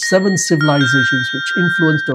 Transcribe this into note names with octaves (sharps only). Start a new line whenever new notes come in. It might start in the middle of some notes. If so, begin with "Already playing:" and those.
A#6
F6
G6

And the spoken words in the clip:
seven civilizations which influenced the